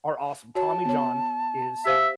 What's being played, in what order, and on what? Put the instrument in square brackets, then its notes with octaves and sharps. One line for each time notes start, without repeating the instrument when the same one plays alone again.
[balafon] F#4 C#5 [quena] A5
[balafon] B3 C#5
[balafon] G4 C5 F5 [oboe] E5